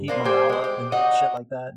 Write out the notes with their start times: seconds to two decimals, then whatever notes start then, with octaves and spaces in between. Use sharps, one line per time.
0.08 F3 A#3 D4
0.25 G4 C5 G5 G#5
0.49 G#3 C5
0.64 G4
0.92 D#4 F#4 D#5